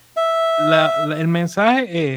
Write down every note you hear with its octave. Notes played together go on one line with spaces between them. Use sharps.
E5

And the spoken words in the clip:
el mensaje